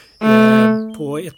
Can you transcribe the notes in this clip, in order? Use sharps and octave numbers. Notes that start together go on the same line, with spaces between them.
A3